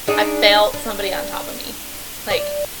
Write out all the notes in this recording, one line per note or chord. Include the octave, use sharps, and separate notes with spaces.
D4 D#4 G#4
D4
D5